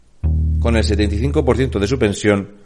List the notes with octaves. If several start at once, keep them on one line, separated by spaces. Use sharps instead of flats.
D#1 D#2